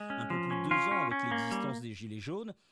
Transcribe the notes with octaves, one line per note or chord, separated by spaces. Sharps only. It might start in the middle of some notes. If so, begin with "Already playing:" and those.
Already playing: G#3
C#4
F3
C#4
C#4 F4
C#4
C#4
A#3
G3